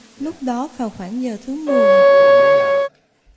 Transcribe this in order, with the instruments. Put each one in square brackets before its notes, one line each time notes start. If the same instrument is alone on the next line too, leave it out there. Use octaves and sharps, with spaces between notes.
[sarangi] C#5